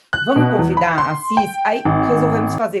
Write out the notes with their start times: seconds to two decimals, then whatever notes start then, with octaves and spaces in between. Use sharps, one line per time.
0.13 F#6
0.36 B2
0.59 E2
0.77 B5
0.98 C6
1.37 G5
1.85 G#1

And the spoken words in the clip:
Vamos convidar a Cis? Aí resolvemos fazer,